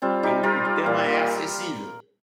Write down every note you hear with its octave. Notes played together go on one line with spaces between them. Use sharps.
G3 C4 F4
G3 D#4 G4
G3 F4 A#4
G3
A#2
A#2